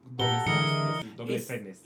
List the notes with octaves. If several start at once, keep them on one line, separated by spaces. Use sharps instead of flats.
A#2 G4 A4 F#5 A#5 G7
D3 E3 G#3 E4 A#4 D#5 C#7